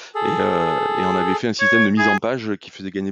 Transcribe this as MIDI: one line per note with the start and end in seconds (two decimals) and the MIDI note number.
0.15 1.36 68
0.15 1.36 69
1.60 1.84 73
1.98 2.13 64
1.98 2.15 68